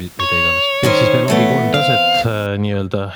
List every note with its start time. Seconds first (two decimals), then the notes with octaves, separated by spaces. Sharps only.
0.20 C#5
0.83 D#3 C#4 C5
1.28 E3 A3 B3
1.74 C4 F5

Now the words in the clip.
mida iganes. ehk siis meil ongi kolm taset nii-öelda